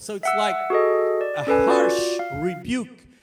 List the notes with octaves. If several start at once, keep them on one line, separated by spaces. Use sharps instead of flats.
E5 F#5 E6
F#4 G#4 A4 D#5
D5
C#4 A4 B4 G#5
F4 F#4 D5
F5